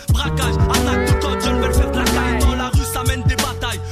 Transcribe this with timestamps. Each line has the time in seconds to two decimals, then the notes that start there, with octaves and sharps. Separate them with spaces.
0.25 D#3
0.42 G2
0.59 G2
0.76 B3
0.92 G3
1.10 G3
1.27 G3
1.43 B3
1.61 B2
1.77 C#4
1.94 B2
2.11 B2
2.28 B2
2.45 B2